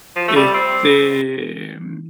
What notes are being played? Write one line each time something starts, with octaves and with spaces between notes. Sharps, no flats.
F3
A3
G3
C4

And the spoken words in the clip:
este,